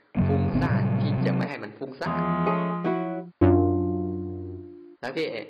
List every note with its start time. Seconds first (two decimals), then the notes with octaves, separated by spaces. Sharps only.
0.17 F#2 C#3 F#3 A#3
0.53 G1 B2 D#3 C4
0.69 A2 C3 F#3 G3
1.17 C3 F#3
2.06 E2 F3 G#3
2.46 A3 C#4 G#4
2.84 F#3 E4 F#4
3.41 F#2 D4 F4